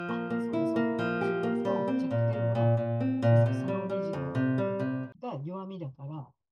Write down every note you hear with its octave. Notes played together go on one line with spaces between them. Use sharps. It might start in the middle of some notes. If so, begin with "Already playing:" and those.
Already playing: F3
A#3
A#3
E4
A#3
F3
G4
A#3
G3
C4
A#2
A#2
A#2
A#2
C4
A#2
C3
G3
G3
F2
C3
G3
C3